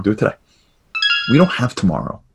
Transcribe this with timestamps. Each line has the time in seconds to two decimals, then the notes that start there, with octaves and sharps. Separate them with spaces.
0.95 E6
1.02 G#6
1.10 F6